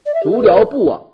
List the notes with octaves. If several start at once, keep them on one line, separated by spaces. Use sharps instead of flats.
D5
E5
G4
A4
B4